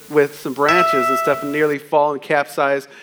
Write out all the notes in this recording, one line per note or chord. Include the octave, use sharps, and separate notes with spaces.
E5